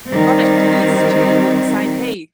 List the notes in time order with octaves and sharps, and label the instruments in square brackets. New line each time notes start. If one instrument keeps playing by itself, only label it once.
[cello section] D#3 G3 C4